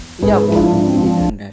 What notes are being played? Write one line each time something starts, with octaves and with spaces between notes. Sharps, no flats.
G#2 G#4 B4
G#4 B4
F3 E4
D4 F4
G#2 D4
C4
F3 D4